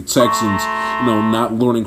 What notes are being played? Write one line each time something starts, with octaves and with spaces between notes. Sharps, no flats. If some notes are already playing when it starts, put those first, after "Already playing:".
A3 A#5 C6 C#6